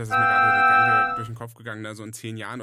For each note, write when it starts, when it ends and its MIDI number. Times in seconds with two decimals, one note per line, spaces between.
0.12 1.23 59
0.12 1.23 77
0.12 1.08 79
0.12 1.23 88